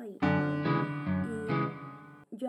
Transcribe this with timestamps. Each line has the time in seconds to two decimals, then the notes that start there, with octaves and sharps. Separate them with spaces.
0.22 F#2 D3
0.65 C#3 E3 G#3
1.07 F#2
1.49 C#3 E3 G#3